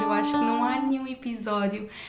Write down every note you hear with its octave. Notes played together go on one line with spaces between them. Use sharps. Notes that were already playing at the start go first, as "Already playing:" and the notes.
Already playing: D4 D5
D4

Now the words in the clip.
Eu acho que não há nenhum episódio